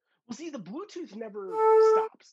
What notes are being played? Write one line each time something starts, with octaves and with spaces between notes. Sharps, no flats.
A4